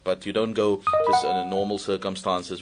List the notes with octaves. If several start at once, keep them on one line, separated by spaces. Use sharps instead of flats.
D#6
D#5
A#4
B5
F#5